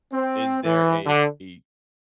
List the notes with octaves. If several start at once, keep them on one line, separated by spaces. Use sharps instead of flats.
C4
E3
D3